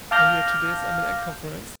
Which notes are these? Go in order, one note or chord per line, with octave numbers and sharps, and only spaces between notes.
F5 A5 D6 F6 G6 A#6